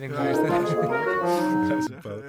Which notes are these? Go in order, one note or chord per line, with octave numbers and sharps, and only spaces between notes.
F2 C#4
D#3 D#4
F3 G#3 F4
F2 G#3 G#4
G#3 A#3 G#4
F#2 A#3 A#4
F#2 F#3 F#4
F3
F#3 D#4
G#2